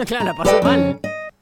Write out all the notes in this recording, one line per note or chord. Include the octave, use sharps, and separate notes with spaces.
A#5
G4 A4 B4 D5 D#5 G5
F2 C#4
D#5